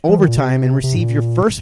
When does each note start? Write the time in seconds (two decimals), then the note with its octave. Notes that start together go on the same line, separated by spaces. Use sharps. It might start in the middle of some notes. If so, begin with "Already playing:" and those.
0.09 F3
0.18 D#3
0.28 A#2
0.37 C3
0.84 C3
0.96 G#2
1.01 A#2